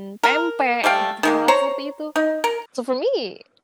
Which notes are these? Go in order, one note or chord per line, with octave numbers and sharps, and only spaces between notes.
A#4
G3 A3 F5 G5
D#3 G#3 A#3
C5 C#5 A#5
D#4
A#4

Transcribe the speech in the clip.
pempek gitu hal-hal seperti itu. So for me